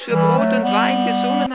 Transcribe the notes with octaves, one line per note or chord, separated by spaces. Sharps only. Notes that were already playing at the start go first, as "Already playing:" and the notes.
E3 G3
F#3 A3
G3 B3